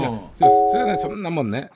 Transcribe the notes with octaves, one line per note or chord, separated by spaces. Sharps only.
E4 G#4 C#5 F#5